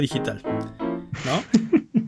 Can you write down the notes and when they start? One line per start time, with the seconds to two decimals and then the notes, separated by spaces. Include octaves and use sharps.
0.11 D#3 G#3 C4
0.44 A2 E3 A3 C4 D#4
0.79 F3 A#3 C#4 E4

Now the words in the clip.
digital, ¿no?